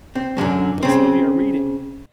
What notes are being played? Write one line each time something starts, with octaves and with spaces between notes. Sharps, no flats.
C4
F#2 D3 F3 F#3
C#3 C4